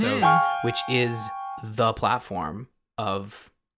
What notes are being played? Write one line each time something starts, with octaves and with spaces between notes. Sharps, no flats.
F5 G5 G#5 C#6 F6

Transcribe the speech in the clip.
So which is the platform of